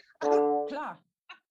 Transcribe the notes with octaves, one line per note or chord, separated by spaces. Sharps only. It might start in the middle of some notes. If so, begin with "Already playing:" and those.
D3